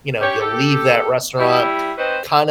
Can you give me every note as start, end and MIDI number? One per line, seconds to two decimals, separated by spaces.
0.21 0.39 67
0.21 0.39 73
0.39 1.07 67
0.39 1.07 69
1.38 1.91 55
1.38 1.91 64
1.96 2.18 60
1.96 2.18 63
1.96 2.18 66
1.96 2.18 71
1.96 2.18 72